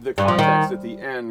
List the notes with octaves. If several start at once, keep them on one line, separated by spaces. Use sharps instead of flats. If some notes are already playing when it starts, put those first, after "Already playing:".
G2
F3
D#3